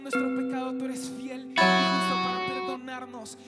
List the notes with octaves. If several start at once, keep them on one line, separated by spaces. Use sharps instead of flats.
C4 B4 F6
F#3 E4 F#4 B5 G#6 A6